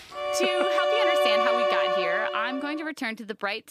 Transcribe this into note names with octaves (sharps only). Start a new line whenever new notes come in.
F#4 D5